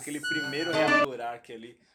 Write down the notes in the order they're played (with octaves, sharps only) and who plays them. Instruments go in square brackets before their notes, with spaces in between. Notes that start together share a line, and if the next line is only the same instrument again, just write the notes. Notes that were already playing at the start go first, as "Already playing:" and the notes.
[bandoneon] F#6
[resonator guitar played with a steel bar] D#3 A4 D#5
[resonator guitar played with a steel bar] D4 [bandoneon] D5